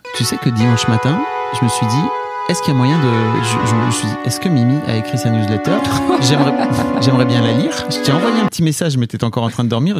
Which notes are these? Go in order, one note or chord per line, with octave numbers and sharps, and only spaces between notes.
B4
F#4 A4
G#4 B4
F#4 A4
F#4 A4
F4 G#4
D4 F#4
D4 F#4
C#4 F4
B3 D4
G#4
F#4
F4
D4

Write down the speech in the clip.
Tu sais que dimanche matin, je me suis dit, est-ce qu'il y a moyen de. Je, je me suis dit, est-ce que Mimi a écrit sa newsletter? J'aimerais, j'aimerais bien la lire. Je t'ai envoyé un petit message, mais t'étais encore en train de dormir.